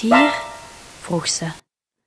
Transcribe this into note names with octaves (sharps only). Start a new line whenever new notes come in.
D5 E5 F5 A5 A#5 C6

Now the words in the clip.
hier? vroeg ze.